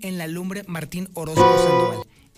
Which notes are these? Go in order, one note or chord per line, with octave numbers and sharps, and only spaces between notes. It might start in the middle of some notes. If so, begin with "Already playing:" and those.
F3 F#4 B4